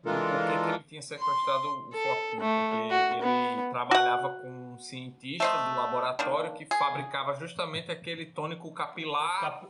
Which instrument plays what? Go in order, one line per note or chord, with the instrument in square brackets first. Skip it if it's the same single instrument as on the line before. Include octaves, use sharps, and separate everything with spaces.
[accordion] E3 G#3 D4 F4 A4 A#4
[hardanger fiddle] C6
A4
A3
F#4
B3
[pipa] F#4 F#5
A3 C5 D#5
D#3 A#3 D4
G#4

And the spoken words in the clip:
Do porquê que ele tinha sequestrado o Floquinho. Porque ele trabalhava com um cientista do laboratório que fabricava justamente aquele tônico capilar, Cap-